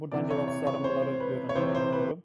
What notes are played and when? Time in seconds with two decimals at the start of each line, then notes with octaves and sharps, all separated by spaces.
0.12 C3 E3 D5
0.31 C#5
0.48 C#5
0.67 C#5
0.84 C5
1.02 C5
1.20 B4
1.49 C#5
1.55 C3 E3 C5
1.75 C5
1.93 B4